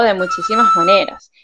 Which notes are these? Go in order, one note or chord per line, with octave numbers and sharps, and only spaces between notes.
F6
E6
E6
E6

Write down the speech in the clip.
de muchísimas maneras.